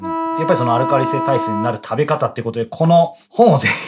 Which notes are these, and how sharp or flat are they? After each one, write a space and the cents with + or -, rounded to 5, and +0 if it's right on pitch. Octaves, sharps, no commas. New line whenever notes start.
E4 -15